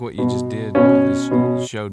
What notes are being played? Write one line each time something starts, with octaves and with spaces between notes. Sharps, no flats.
B2
B2 C#4
B2